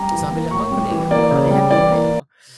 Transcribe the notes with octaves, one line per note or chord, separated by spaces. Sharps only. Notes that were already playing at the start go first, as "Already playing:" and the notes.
Already playing: G3 A#5
E3
A#3
A2 C#6
G3
E3
A#3 D5
C#3
G3
E3 D5
A#3